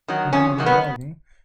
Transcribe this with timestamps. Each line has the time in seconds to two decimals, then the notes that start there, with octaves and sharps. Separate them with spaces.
0.08 D#3 F#3
0.33 F2 C#4
0.58 D#3 F#3
0.66 B3